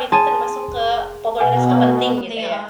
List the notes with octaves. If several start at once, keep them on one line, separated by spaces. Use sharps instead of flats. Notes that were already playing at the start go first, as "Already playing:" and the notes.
G#4 A5 C6 D#7
B2 B4 F#5 G#5